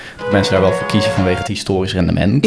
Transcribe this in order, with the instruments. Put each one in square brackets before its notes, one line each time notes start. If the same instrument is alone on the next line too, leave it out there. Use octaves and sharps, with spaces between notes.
[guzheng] G#3 [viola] B4
[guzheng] F#3
F#3
F3
[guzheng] F#3 [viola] C#5
[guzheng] G#3
F#3
F3
[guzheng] F#3 [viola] F5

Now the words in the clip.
dat mensen daar wel voor kiezen vanwege het historisch rendement.